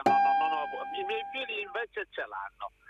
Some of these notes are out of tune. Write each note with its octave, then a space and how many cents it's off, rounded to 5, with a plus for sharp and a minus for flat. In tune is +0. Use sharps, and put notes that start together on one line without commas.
G5 +30